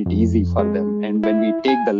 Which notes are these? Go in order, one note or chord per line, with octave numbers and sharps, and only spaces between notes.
F2
G#3
E4
G#5